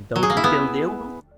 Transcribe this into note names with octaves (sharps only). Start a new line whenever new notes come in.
F#3
G#4
A#3
E4
B3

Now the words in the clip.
Então, entendendo